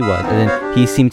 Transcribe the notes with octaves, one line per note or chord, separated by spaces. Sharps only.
F5 B5 D#6 E6
E3 B3 C4 D#4
B3 F#4 C5 C#5 F5
D4 G4